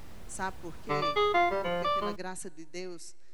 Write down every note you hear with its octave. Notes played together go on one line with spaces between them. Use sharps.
D3
D5
G#4
F4
G3
F3
D5
G#3